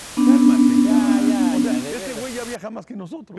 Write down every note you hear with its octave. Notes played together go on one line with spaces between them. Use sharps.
B3 C#4 D4